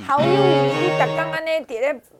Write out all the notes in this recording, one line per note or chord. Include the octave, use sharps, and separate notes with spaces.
C#3 C#4
D#3 C#5